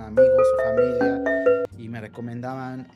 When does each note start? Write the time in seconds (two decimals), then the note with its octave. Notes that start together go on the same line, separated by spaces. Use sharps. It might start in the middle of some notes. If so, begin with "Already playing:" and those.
0.17 C5
0.38 A4
0.59 E5
0.77 B4
1.01 C#4
1.26 E5
1.46 B4